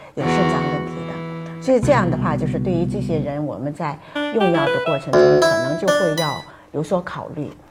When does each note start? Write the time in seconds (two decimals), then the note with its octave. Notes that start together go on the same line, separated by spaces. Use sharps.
0.21 E2 F#4
0.84 E3
1.82 C2 B2 D3
4.16 D4
4.40 G4
4.54 E4
4.66 B4
4.86 E5
5.13 D2
5.42 E4
5.88 D4
6.18 B5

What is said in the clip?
有肾脏问题的。所以这样的话，就是对于这些人，我们在用药的过程中，可能就会要有所考虑，